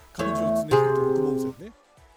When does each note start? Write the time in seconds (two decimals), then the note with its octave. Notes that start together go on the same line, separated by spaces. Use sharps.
0.19 E2 A3 C#5
0.71 C3 G#4